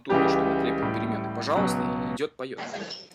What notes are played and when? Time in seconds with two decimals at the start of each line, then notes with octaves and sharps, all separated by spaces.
0.09 C#2 C#3 E3 G3 G4
0.82 A2 G3
1.56 C#2 B2 F#3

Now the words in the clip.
ту, то, что мы требуем перемены, пожалуйста, и идет, поет.